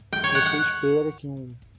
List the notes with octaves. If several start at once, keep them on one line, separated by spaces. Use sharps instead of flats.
G5
C#5
F#5
F#5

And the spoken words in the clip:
você espera que um,